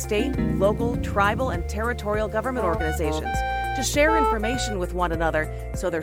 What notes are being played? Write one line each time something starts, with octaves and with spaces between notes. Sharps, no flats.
C4 D4 F4
C2 B2 D#3 A3 D#4
A1 G2 C#4
A3
F#5
D#3
G5
A4
F#5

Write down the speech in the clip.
state, local, tribal, and territorial government organizations to share information with one another so they're